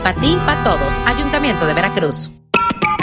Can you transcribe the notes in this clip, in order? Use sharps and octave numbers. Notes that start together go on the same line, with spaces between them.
D#2 A#2 B3 G4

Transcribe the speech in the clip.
Pa' ti, pa' todos. Ayuntamiento de Veracruz.